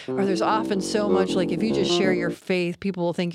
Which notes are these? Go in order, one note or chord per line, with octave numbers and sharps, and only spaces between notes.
C3
A2
C2
F#1
F#2
F1
D#1
C#2
F3
D2
A#1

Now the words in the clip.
Or there's often so much like if you just share your faith people will think